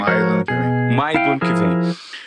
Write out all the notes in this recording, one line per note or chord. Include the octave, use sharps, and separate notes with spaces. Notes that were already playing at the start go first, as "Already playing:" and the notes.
F3 F#4 A#4 C#5
B2 G#4
E4 F5 G5
F3 E4 G#4 A#4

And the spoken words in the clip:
Maio do ano que vem. Maio do ano que vem.